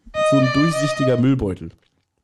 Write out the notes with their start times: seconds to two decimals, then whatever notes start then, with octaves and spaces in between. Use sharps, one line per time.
0.15 D#5
0.44 D5
0.73 D#5